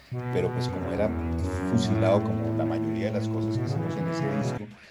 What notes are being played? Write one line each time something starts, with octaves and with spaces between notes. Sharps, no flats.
B2
B2
F#2
E2
F#2
A2
B2
C#3
E3
E3
C#3
B2